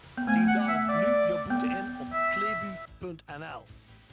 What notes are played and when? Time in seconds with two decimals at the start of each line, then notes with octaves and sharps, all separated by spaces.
0.18 B3
0.27 A3 G#5
0.48 F#5
0.68 E5
0.89 D5
1.50 B3
2.13 E5